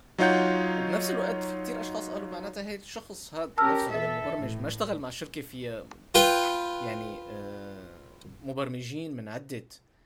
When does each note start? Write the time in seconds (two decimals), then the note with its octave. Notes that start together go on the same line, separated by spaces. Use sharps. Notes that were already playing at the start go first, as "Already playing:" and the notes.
0.18 F#3 D#4 F4 C#5 F#5 G6
3.58 C#4 G4 A#4 A5 E6 F6
3.90 E3 A4 E5
4.40 A2
6.15 F4 B4 G5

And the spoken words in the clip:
وبنفس الوقت في كتير أشخاص قالوا معناتها هي الشخص هذا نفسه هذا المبرمج ما اشتغل مع شركة فيها يعني آه، مبرمجين من عدة